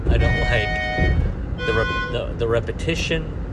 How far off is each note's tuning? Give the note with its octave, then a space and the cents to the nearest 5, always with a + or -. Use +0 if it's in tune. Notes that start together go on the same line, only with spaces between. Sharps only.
D#5 -5 F#5 +0
B4 +0 C6 +10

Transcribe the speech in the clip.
I don't like the the, the repetition.